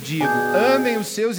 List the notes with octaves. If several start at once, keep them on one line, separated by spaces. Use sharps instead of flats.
B2 D4 G#4 G#5 G6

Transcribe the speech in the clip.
digo: amem os seus